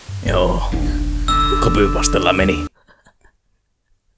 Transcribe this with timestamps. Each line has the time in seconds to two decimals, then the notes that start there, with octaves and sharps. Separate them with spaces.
0.09 G2
0.27 F1 G2
0.72 A#1 D#2 D4
1.28 D3 E6
2.40 D#2